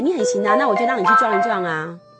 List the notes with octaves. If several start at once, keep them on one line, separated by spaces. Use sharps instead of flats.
B4
D#5 G5 C6
F5
A5 C6 E6 G6
F5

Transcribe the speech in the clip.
你很行啊，那我就让你去撞一撞啊，